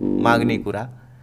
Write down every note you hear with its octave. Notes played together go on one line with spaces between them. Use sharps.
G1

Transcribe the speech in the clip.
माग्ने कुरा